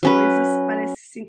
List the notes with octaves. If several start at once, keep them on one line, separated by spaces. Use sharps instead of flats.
F#3 C#4 B4